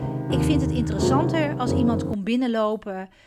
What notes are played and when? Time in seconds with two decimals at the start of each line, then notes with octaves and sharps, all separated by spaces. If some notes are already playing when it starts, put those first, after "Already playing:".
Already playing: C#2 C3 D#3
0.30 F1 D#2 D#3
0.98 C#2 C3 D#3 F#3
1.66 F#1 F2 D#3 A#3 C#4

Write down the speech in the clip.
Ik vind het interessanter als iemand komt binnenlopen